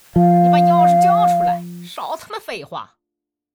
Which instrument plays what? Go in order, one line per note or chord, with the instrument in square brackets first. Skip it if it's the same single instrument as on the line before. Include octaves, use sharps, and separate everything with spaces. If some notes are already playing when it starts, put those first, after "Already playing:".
[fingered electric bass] F3 [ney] F5